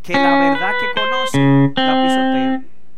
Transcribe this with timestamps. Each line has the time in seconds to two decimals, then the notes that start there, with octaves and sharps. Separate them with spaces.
0.14 C#4
0.55 B4
0.97 C5
1.34 C#3
1.77 C4